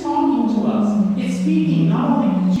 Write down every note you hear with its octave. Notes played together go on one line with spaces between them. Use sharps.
E4
C#4
A#3
G#3
A#3
G#3
F#3
G#3
F#3
E3
B3
A#3
G#3
F#3